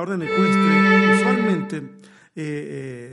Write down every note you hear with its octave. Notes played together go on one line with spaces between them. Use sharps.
G3 A4